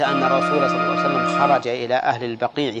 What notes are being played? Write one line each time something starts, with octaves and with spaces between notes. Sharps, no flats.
F3 D#4 D5 D#5 F5 D#6